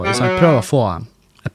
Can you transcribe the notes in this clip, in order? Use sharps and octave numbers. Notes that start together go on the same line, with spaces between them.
G3
B2
F#3